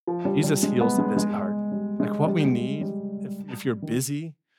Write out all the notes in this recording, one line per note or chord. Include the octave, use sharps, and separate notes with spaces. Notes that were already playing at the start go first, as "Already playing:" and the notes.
F3
G3
G3
G#3
B3
G#3
G#3
G3
G#3
G3
G#3
G3
D#3